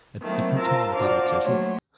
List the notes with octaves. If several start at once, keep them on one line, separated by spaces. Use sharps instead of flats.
D#3 F#3 A3 A#3 C4 E4
F4 A#4 C5 A5 A#5 E6
D4 F4 F#4 C5 D5 F5
F#3 A3 A#3 F#4 C#5 C6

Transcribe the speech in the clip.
että, että miksi maailma tarvitsee sua.